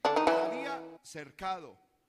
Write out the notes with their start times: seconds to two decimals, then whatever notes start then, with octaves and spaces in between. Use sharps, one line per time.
0.05 D3 D4
0.16 D#3 D#4
0.27 E3 E4